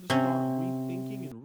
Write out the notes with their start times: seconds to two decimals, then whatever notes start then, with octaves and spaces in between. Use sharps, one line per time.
0.10 C3 C#4